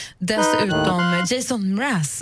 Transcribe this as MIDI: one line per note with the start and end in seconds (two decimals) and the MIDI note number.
0.37 0.63 63
0.37 0.63 71
0.37 0.63 91
0.69 0.90 39
0.69 0.90 45
0.69 0.90 51
0.69 0.90 90
0.98 1.23 77
0.98 1.23 84
0.98 1.23 90